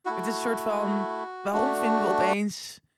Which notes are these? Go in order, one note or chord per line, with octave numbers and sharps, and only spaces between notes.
A3 E4 F#4
A3 D4 F#4